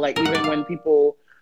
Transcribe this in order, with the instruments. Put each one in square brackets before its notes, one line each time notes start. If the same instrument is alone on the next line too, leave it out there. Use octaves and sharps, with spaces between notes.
[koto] A#4
F#5
D5
F5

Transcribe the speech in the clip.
Like even when people,